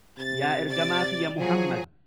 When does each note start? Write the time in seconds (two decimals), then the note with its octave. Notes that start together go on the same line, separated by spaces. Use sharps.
0.18 C3 A6
0.68 D5 A6
1.39 F3 F#3 G#4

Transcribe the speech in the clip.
يا إرجماخ يا محمد